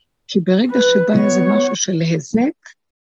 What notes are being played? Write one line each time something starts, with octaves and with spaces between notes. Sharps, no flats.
B4
B3 C#5